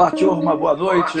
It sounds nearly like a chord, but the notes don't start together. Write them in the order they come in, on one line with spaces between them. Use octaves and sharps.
D#4 C#5 D4